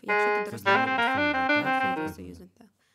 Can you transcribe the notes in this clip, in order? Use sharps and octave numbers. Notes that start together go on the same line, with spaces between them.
G#3
G3
C4
C4
A#3
C4
D4
C4
D4
C4
C4
D#3